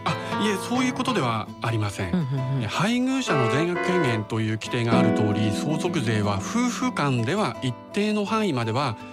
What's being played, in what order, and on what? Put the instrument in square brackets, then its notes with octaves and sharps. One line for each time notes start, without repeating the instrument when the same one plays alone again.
[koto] A2 F3 E4 G5
A#3
C#3
F3
[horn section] A3 G4
F#2 F4 B4
[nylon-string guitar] F#3 G#3 B3 D#4 E4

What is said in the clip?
あいえそういうことではありません。うんうんうん、配偶者の税額軽減という規定がある通り相続税は夫婦間では一定の範囲までは